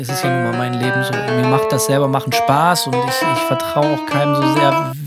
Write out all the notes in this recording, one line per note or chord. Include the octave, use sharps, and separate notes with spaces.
F#3
F3
F#3
G3
G#3
A3
A3
A#3
B3
C4
E4
E4
D#4
D4
D#4
E4
E4